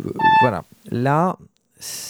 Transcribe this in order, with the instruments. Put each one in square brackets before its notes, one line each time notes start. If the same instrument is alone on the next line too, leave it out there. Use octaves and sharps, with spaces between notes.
[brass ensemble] A5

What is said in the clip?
voilà. Là,